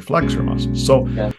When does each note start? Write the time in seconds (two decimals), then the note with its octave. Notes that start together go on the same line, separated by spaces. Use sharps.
0.21 B1 B2 G#3 C#4